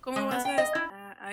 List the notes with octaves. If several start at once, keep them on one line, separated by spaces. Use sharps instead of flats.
G#3
B3
G5
D#5
E4